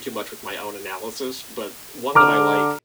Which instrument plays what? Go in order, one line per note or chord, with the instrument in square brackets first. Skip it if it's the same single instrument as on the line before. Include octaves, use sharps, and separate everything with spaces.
[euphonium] D3 [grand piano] A#5 D6 F6